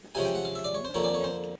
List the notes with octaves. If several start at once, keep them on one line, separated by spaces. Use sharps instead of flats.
C3 F3 G#3 C#4 G#5
G5
F#5
F5
E5
D5
C#5
C5
F2 D3 F3 A#3 C#5
D5
C#5
C5